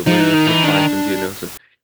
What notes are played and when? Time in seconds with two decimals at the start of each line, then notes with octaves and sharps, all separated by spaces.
0.06 F3 D#4
0.20 E3
0.34 D#3
0.47 E3
0.64 D#3 D4